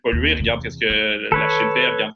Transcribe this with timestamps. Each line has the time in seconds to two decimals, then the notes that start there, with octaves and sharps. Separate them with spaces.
0.12 D#2
0.40 E2 C3
0.90 G3
1.32 D#3 A4 B4 C#5